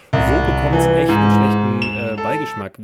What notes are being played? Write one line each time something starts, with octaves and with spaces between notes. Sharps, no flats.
C2
E3
G#2
E7
A4